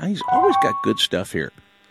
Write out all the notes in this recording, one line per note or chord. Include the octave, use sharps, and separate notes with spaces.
B5
F#5
C6
G5
C#6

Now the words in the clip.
He's always got good stuff here.